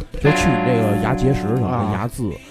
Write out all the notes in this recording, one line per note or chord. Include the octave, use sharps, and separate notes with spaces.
F#3 D4 F4